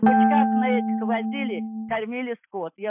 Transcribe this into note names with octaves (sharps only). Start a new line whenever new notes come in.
A3 G5